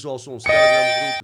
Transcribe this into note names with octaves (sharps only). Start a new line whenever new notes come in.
D#5 G5 A6 C#7